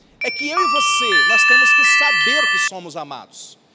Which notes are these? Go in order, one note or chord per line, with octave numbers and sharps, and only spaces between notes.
D7
D7
D6
G7
G7
A6
E7
A6
E7
B6
G7
G7
D6